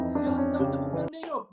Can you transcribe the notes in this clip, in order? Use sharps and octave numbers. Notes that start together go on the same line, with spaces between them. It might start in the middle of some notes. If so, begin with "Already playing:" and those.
Already playing: F2 E3 D#4 E4
D4
F2
C#4
C#3 G4
E3